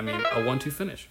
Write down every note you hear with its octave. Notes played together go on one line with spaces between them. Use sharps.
D4
F4
A#4
E5
G#4